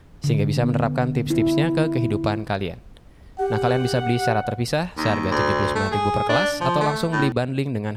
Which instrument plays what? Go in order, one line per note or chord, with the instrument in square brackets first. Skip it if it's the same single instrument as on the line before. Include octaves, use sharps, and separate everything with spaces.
[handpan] D3
B3
E4
[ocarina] G4 [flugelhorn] F#5
[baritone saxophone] D#2
D2
A3
G#4
D4
F3
A3
A2